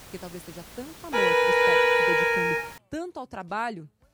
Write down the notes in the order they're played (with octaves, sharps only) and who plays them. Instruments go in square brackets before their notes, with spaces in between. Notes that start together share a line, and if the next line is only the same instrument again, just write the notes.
[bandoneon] A#4 G#5 [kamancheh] B4